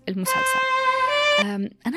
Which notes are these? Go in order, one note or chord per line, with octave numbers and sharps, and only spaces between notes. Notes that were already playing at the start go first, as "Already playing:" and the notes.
C5
D5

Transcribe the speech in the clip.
المسلسل. أنا